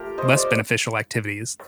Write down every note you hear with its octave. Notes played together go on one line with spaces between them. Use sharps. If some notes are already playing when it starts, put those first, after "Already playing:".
Already playing: A3 F4 G4 A#4
C5 D#5
D5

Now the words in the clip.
less beneficial activities.